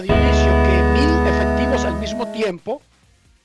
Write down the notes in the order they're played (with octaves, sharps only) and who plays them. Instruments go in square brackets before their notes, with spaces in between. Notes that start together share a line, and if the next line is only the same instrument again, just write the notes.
[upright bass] D2 [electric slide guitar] G#3 A3 E4 [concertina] B3